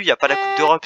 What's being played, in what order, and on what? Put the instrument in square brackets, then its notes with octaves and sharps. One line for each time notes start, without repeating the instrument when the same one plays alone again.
[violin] G4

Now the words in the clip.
Il n'y a pas la Coupe d'Europe.